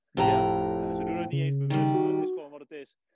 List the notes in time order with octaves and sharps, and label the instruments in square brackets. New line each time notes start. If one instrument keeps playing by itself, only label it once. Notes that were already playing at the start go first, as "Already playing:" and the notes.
[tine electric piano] G1 G4 A5 [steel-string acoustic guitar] F2 A2 A#5
[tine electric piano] C#3
[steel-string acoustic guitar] D#3 G3
[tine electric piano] F#4